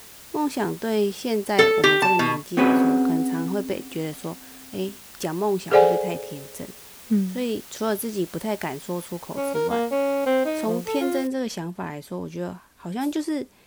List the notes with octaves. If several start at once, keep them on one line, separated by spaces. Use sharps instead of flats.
A4
G4
A5
B2
C4 C#4 F#4 G#4 B4
G#4 A4 C5 D5 F#5 G#5
C#4
A#4
A#3
C#4
C4
D#4
F3
A4
F4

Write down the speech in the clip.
梦想对现在我们这个年纪来说，可能常常会被觉得说，哎，讲梦想会不会太天真？嗯，所以除了自己不太敢说出口之外。从天真这个想法来说，我觉得好像就是